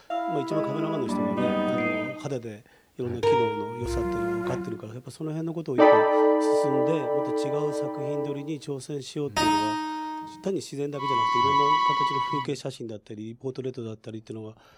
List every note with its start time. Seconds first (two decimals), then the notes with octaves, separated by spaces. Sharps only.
0.10 E4 E5 F5 E6
0.50 G#3 G4 D#5
1.07 F#2 G3 A#3 D4 B5
1.37 B3 D#4
1.78 C7 D7
3.23 G#2 A#4
3.85 B1 F4
4.05 F#3
5.78 D#4 A4 D5 G5 B5
9.37 D#4
10.99 B5 C#6